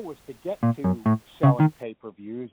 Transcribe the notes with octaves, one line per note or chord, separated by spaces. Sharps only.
A#2
F#2
A2
C#3
D#3